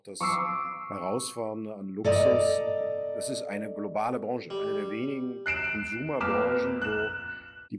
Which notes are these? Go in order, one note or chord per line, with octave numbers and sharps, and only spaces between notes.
C#6 D6 E6 C7
A4 D5 D#5 A#5
G3
F#6 C7 D7 E7
F2 A#3 B4 D6 F6 E7
F#6 E7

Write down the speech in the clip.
das Herausfordernde an Luxus. Das ist eine globale Branche, eine der wenigen Konsumerbranchen, wo die